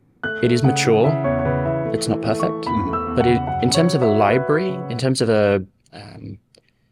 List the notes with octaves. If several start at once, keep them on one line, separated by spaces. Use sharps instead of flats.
A3 F#6
A3
C#3 F#5
E3
C#3 E5
E2 C#5
C#5
C#3 B4
E3 E5
A3
E3
A3
C#6
E3
E2 B5
A3
E6
E2
F#5
C#3
F#2 F#5
C#3
C#5
F#4
E5
F#4
F#4 B4
F#4
C#3